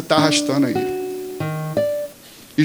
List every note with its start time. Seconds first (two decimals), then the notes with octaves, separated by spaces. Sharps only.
0.17 D4
0.75 F#4
1.40 D#3
1.77 D5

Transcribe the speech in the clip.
está arrastando aí. E